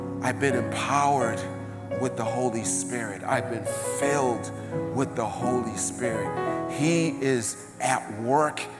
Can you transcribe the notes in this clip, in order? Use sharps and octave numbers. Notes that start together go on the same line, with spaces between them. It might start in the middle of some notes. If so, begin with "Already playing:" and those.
Already playing: C#3 F#3 B3
E2 C#3 E3 G#3 C#5
C#3 F#3 B3 C#5
B2 F#3 B3 C#5
C#5
C#3 F#3 C#4
B2 B3 E5
C#5
B4
C#3 E3 B3 C#5
E2 C#3 E3 B4
F#2 E3 G#3 B3 F#4
C#5
E2 B2 B3 B4
G#4
F#4
E4
C#3 E3 C#4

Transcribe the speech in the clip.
I've been empowered with the Holy Spirit, I've been filled with the Holy Spirit. He is at work